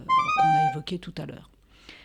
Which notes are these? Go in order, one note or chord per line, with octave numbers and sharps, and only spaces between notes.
C6
D6
D#6
G5